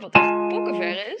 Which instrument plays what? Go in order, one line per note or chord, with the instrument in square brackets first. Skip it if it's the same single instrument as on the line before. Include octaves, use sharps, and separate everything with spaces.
[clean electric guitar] G#3 F4 G#5 A5